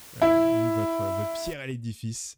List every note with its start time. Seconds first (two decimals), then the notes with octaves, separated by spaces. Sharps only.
0.22 E4